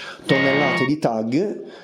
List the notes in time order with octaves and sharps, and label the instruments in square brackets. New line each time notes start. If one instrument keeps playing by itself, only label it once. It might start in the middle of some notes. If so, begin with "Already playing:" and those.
[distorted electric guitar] F3 G#3 [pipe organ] A#5 C#6